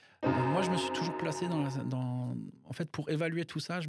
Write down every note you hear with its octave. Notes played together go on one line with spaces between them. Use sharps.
F#2 C#3 C4 D#4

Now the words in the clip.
Euh, moi, je me suis toujours placé dans, En fait, pour évaluer tout ça, je